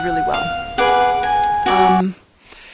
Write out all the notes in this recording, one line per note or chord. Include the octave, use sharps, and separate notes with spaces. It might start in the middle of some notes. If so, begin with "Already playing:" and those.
Already playing: F#5
F5
G#4 B4 D5 F#5
G#5
F#4 D5 G#5